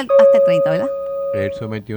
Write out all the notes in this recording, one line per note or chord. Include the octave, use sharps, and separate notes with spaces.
C#5 D#6